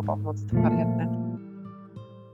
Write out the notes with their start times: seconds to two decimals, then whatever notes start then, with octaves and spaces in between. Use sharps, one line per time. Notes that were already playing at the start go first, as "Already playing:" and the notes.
Already playing: G#2
0.52 A#2 F3 A3